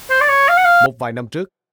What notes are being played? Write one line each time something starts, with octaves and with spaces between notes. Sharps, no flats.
C5
D5
C#5
F5
F#5
F5